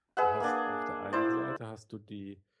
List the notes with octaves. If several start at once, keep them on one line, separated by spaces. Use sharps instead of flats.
G#4 B4 E5 F#5
A#3 D4
E4 C5 D5